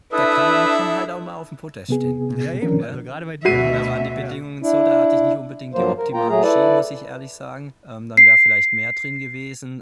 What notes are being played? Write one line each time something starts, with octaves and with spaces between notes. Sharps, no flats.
D4 E4 A4 B4 E5 D#6
C3 B3 G#4
D#3 F3 C#4 D4 A#4
D2 B2 F#4 E5 C7 D#7
D4 E4
G2 F3 F#3 A#3 C5
A#4
A#3 F4 G5 A#5
F#3 A3 G#4 A#5
E4 A4 B4 D5
C7